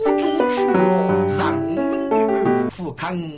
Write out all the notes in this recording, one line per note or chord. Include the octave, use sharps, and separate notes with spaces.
D4 G4
G4
B3 B4
G4
F#4
F#3 G4
G2
E4
C#4
A3 A4
G4
B2 G4